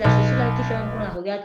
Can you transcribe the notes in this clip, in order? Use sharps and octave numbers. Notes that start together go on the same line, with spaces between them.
B1